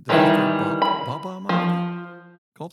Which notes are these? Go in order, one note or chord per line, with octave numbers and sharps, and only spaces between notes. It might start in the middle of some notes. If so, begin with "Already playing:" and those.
D#3 E3 G3 D#4 E4
B5
F3